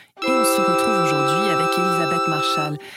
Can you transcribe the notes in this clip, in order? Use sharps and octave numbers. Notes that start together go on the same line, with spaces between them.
E4 G4 C5 B5 E6